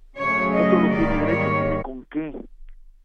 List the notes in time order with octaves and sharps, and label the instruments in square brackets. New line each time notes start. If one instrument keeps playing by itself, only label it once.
[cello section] F#2 C#3 F#3 A3 C#5
D#5
G#2 D#3 G3 A#3 D5
C#5